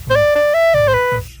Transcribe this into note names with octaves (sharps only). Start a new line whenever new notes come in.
C5
D5
D5
E5
D5
C5
B4